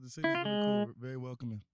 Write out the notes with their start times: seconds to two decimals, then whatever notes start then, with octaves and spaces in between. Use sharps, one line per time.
0.24 E4
0.35 F4
0.45 G#3